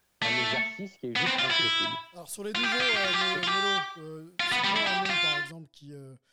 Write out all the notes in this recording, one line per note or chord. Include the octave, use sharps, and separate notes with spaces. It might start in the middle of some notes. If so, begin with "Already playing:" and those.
A3
B3
C4
F4
E4
F4
G4
F4
G4
F4
G4
F4
G4
F4
F4
G4
F4
B3
G3
E4
G4
G4
F4